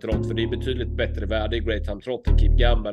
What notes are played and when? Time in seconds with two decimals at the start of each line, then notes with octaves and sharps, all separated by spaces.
0.12 D1 F4
2.27 D#1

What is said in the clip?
Trot för det är betydligt bättre värde i Great Time Trot än Keep Gamble